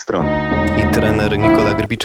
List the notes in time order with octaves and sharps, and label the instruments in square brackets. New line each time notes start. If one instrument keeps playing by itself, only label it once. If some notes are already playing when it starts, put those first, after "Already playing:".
[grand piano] D2 [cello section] D#4
[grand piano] E1
D2
D2
[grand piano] A#1 [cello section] E4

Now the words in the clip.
strony. I trener Nikola Grbicz